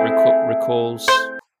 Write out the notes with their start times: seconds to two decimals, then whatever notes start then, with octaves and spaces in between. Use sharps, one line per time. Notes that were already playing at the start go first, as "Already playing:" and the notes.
Already playing: A3 C4 E4 G#4
1.08 C5